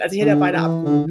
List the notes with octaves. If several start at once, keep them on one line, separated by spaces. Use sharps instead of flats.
D3
E3
D3